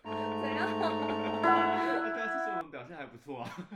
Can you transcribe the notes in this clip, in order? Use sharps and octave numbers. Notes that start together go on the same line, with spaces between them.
G#2 A3 A#5
E4 E5 F#5